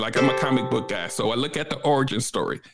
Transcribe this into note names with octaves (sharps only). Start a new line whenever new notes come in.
G4 A4 C5